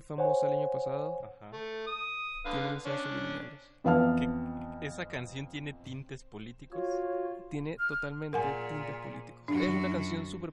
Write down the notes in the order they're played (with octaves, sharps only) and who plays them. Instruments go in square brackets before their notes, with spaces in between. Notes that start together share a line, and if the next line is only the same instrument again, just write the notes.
[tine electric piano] C5 C#5 F#5 G#5
[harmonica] A3
D#6
D3 B4 F5
C#4 D4
[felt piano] F2 E3 B3 F5 A5 F6
[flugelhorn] F4 [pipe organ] F#4 C#5
[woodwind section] F6
[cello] A#2 G#4 [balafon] A#4 F#5 G#5
[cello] F#2 F#4 [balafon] D4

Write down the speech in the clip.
famosa el año pasado Ajá. tiene mensajes subliminales. ¿Qué, ¿Esa canción tiene tintes políticos? Tiene totalmente tintes políticos. Es una canción súper